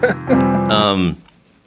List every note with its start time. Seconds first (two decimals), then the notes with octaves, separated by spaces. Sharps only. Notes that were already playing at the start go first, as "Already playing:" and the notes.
Already playing: F2 C3 D#3
0.27 F2 C3 E3 G3 C4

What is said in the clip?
um,